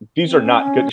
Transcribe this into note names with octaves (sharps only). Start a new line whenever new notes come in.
C4
C#4
C#4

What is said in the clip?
these are not good.